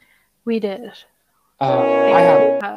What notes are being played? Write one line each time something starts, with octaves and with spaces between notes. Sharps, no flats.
B2 C#4 E4 A#4 C#5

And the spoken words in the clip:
We did. Uh, think I have